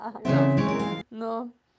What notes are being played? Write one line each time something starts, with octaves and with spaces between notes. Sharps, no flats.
C#3 E3 G#3 C4 E5
E3 G#3 C4 C#5
A#4
F5